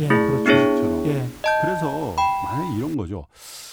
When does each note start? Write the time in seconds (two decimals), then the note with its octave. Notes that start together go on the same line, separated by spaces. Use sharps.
0.10 A3 E4 G#4
0.46 B3 D4 E4 G#4 C#5
1.44 D#5 A5 G6
2.18 G5 B5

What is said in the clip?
예, 그렇죠. 주식처럼. 예. 그래서 만약에 이런 거죠.